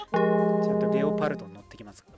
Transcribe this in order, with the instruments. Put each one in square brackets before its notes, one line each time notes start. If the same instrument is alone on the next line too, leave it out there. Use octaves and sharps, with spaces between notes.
[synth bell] F3 G4 [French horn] G#3